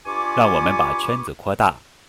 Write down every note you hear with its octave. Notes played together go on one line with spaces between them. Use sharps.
G2 F4 G#5 B5 C#6 D6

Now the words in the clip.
：“让我们把圈子扩大，